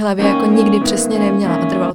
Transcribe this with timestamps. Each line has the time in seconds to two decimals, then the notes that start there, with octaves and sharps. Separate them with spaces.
0.19 G2 G3 A#3 C#4 D#4 G4
0.51 C#4
0.81 G#2 D#3 A#3 B3 E4
1.12 C#4
1.44 G#2 D#3 A#3 C#4 E4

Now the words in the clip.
hlavě jako nikdy přesně neměla a trvalo